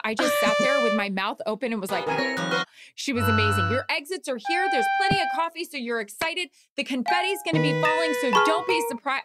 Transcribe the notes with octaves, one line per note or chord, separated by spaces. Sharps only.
D5
A#2 G3 B3 B4
F2 C3 D#3 A#4 G#5
C4 E4 C#5 A#6
G#2 D#3 F3 G3 F#6
B3 B4 C5 C#6 F6 F#6
G2 E6 F#6
G5
F5 G#5 G6
D#3 B4
A6 A#6 E7
G#4 A5 B5 C#6 F6
A#4 A#5 D7